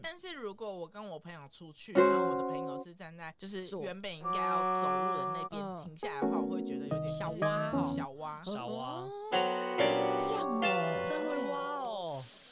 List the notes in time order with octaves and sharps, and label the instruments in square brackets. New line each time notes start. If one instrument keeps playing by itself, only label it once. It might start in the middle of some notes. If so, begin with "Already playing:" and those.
[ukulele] C#4 F#4 C5
[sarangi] F#3 [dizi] D6
[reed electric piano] G#4
A3 B3 C#4 F#4 A#4
C2 D#3 D#5
D#3 D#5 D6 G#6
F2 D3 E3 B3 C#4
[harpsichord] F#3 A#5 [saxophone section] B3 F#4 [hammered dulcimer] C5 G5
[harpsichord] A#2 C#4 D5 [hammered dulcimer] F#3 D4 G4
[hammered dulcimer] C#5
[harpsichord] F4 A5 [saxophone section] B4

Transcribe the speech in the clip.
但是如果我跟我朋友出去，然后我的朋友是站在就是原本应该要走路的那边停下来的话，我会觉得有点小。挖哦，小挖，小挖，这样哦，真会挖哦！